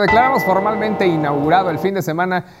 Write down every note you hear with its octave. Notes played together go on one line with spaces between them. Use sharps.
E2 A#2 D#3 A5 B6